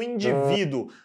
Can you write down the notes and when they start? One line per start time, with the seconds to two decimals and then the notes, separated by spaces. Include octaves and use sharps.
0.24 B2
0.32 C#3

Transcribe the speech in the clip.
indivíduo.